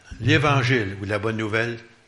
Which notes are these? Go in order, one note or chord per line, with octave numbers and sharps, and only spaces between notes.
C4
A2
C3
B2